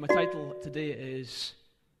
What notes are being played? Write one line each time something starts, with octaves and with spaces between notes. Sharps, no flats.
F#4 D5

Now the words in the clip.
My title today is